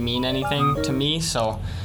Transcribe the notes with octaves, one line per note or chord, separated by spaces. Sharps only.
B5
D5
D5 G#5 F6
B2 D#6
D#4 A#4 C#5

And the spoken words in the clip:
mean anything to me, so